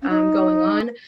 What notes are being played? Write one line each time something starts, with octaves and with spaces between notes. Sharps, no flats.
C#4
D#4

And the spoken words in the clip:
um, going on.